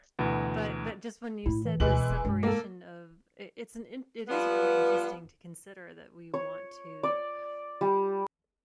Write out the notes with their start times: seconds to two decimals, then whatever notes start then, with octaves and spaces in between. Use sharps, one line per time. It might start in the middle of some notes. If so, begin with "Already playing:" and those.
0.19 D2 B2 E3
1.46 A2 E4
1.65 E3
1.80 D2 B2 E3 G#3 F#7
2.09 E1
2.25 G2 G#3
2.43 A#3 A4
4.28 F3 G3 B3
6.34 C#5
7.03 D5
7.81 G3